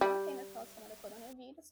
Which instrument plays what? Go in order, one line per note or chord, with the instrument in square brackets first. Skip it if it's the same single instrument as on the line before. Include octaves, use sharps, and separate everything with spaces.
[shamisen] G3